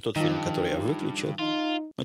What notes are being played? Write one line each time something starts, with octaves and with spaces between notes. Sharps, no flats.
G2 D#3 F3
D#4 F4